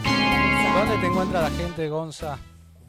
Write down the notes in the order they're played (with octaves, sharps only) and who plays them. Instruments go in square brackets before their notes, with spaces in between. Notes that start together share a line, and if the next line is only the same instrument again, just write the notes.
[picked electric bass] D2 A#2 C4 [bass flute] G#3 [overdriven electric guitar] C#4 [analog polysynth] C6